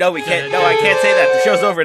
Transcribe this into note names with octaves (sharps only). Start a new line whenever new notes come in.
G#4
G#4 A4
C5 D5
F#5